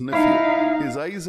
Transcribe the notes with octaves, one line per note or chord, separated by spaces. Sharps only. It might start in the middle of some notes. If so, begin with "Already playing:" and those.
D#4 E4 F5